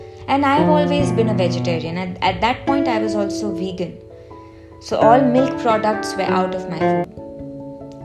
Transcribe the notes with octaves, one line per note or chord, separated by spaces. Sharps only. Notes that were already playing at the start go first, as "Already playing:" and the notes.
F3
B2
E4
D3
E4
A4
G4
F#3
F3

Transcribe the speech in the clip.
And I have always been a vegetarian. At, at that point, I was also vegan. So all milk products were out of my food.